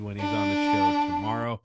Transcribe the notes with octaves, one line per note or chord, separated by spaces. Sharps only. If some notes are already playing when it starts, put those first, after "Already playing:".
D4